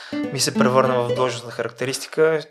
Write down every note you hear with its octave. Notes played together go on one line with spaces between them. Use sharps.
D4
B3
A3
B3
B4
D5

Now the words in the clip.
ми се превърна в длъжностна характеристика.